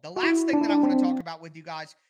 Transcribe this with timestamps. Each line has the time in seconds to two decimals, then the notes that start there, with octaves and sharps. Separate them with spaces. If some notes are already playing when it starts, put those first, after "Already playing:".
0.16 F#4
0.23 E4
0.53 D4
0.61 E4
0.69 D4
0.83 C4